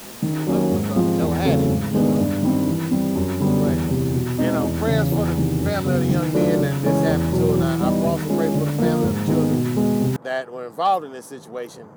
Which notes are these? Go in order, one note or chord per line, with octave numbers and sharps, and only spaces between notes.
D#3
F#3 A#3 C#4
G#2
F3 G#3 C4
E2
C#3 F#3 A3 C4
G#2
D#3 G#3 B3 D4
G2
D#3 G3 C4
E3
G3 C4
F#2
D3 G3 B3
E2
C3 E3
B2
G#3 C4 D#4
E2
C#3 E3
E2
C3 D#3
F#2
C#3 F#3 B3
D#3
F#3 A3 D4 F4
C#3
E3 G#3 C#4
E2
B2 F#3
E3
G3 B3 D#4
D#3
G#3 C#4 F4
D3
F3 A#3
G#2
D#3 G#3 B3
B2
G#3 B3
C3